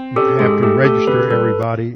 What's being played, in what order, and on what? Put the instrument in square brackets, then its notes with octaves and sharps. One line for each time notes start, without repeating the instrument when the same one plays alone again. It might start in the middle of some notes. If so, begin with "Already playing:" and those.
Already playing: [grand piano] C4
[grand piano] C#4 [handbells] G4 A4
[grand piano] G#2 [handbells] G#4
[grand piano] A3 [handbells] G4 A4
[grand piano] A3 [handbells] G4 A4
[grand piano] C#3 [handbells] A4 B4
[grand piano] G3 [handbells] A4 B4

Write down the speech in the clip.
have to register everybody.